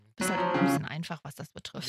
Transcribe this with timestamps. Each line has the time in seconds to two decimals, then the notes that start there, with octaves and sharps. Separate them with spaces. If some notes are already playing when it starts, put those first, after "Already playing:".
0.21 F#3
0.38 F3
0.54 C#3